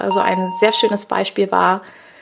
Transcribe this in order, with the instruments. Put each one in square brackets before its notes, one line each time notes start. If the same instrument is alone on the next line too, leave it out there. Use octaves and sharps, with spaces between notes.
[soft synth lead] A#5